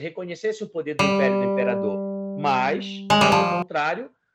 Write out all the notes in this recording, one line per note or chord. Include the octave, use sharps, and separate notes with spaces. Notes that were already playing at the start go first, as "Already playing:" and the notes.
G3
G#3
G3
F3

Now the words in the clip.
reconhecesse o poder do império do imperador. Mas, caso contrário,